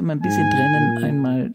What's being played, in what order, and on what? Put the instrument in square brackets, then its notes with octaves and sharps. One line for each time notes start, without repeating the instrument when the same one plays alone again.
[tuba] G#2 [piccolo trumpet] G#5
[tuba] A#2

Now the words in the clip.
immer ein bisschen trennen, einmal